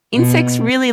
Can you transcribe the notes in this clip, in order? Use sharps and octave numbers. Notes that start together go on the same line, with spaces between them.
B2